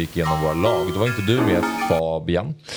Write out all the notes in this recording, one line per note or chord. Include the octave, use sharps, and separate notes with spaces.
G5 A#5 C6 D6 E6 A#6
F#4 D6 G7
F6 G#6 A6 C#7 D#7 E7
A#3 C#4 D#4 E4 G#4
G#5 A#5 D#6 F6 A6 C#7
G5 D6 D#6 A6 D7 D#7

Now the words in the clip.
gick igenom våra lag. Då var inte du med Fabian.